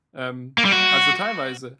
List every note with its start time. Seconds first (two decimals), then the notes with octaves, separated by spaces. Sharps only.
0.58 A#3
0.65 G3
0.72 F#4